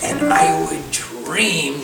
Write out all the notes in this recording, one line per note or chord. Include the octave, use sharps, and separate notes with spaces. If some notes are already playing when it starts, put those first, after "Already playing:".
C#4
D4
G5
G4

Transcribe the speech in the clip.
and I would dream